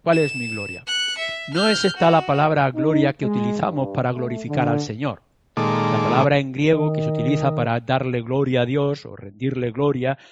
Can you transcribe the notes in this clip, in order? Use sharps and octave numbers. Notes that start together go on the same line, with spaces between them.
E7
F#6 C#7
E5
F6 G6
F#4
D#4
G#3
G2
A3
D3
A#2 D#3 G#3 A4 D6
D#3